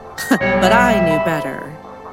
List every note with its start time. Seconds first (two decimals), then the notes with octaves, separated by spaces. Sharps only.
0.18 A#6
0.41 B1 G3 C#5
0.62 E5
1.11 B5